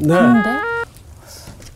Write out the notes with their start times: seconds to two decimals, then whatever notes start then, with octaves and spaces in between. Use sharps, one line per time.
0.11 F#4
0.34 G#4
0.63 A#4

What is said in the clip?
네. 근데